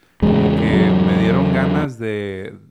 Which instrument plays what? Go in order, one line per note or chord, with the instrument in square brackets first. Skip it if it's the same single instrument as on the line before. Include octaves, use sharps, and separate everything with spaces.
[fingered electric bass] E2 C#3 G#3
F#3